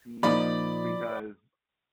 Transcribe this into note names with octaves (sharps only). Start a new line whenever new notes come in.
A#2 F3 D#4 D5 B5